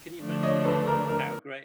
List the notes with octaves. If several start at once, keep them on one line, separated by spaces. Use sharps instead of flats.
D3 F3 A3 D4
C#5 D#5
A4 B4
A#4
A#4